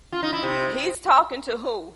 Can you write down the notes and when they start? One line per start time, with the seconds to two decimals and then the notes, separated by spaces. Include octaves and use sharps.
0.12 F4
0.23 D#4
0.33 E4
0.43 C3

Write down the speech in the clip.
He's talking to who?